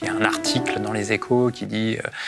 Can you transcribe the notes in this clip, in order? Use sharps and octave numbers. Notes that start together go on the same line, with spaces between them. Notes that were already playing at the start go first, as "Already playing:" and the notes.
E4
E4
E4
E4
D4
F#4
F#4